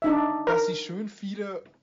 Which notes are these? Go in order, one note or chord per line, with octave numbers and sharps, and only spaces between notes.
D4 D#4 E5
A#4